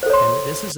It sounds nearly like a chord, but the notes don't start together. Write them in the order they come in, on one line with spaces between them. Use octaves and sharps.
C5 A4 C#5 C6